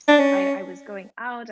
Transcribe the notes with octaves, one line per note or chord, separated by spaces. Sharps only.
D4
C#4